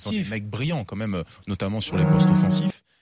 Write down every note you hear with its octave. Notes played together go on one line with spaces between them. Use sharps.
D#3 E3 F#3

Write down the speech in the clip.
ont des effectif. mecs brillants quand même, euh, notamment sur les postes offensifs.